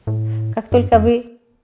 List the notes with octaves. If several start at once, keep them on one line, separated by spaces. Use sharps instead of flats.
A2
G2
F2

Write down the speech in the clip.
Как только вы